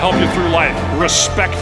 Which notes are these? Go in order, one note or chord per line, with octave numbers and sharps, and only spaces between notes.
C#2 F#2 C4 E4
E5 D#6 A#6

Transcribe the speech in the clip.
help you through life. Respect